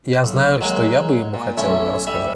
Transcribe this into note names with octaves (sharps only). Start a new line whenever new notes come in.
B1
F#3 G#3 A#3
A#2
B1 A3 C#4 E4
G3 E5